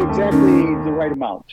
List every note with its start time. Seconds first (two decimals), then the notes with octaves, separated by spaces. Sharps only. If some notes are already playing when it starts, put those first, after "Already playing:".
Already playing: D#2 D#3 C#4
0.09 A3
0.32 D#3 C#4